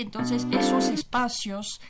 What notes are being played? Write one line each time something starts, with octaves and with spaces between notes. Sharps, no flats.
B2 D4
G3 C4 D#4 F4 A4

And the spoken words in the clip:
entonces esos espacios